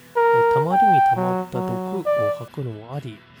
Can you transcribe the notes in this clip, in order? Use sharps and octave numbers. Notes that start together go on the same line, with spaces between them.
A#4
G5
F#3
F#3
D5